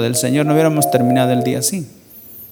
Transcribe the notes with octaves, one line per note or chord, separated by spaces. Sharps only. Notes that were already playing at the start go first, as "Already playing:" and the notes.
Already playing: F4
A#4 D#5
F#4 E5
F5
F#4 E5
C#5 D#5 F5
A#4
D#5 F5
F#4
A4 E5